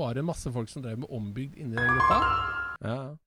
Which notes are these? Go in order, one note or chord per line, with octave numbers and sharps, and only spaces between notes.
G#6
D6
C6
E6
F6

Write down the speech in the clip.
var det masse folk som drev med ombygd inni den gruppa. Ja.